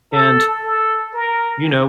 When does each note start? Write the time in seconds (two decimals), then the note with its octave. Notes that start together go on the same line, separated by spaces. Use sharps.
0.12 A4
0.64 A4
1.14 A#4